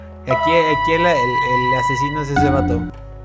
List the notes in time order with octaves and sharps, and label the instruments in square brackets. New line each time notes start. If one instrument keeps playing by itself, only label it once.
[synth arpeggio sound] E5 [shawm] B5
[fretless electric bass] D#1 F2 D4 [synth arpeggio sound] F#5